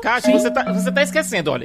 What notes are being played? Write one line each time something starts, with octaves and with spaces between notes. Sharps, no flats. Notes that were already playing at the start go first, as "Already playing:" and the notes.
B3 D#5
F#3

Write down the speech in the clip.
Cássio, sim. você tá, você tá esquecendo, olha.